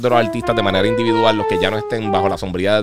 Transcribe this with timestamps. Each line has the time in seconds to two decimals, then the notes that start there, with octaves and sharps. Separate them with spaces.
0.10 E4
0.42 F4
0.74 B4
1.07 A#4
1.39 A4
1.71 G#4
2.04 G4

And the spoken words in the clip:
de los artistas de manera individual, los que ya no estén bajo la sombría de